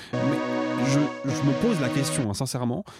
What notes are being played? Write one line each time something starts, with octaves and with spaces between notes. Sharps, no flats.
B2 B3 D#4 C#5
D#3 B3 D#4 C#5
C#5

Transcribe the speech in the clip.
Mais je, me pose la question, hein, sincèrement,